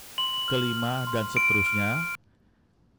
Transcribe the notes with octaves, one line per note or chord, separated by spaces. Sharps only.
C6 F#7
F6
F6
C6
C6 D7
F6
F6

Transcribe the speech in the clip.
kelima dan seterusnya,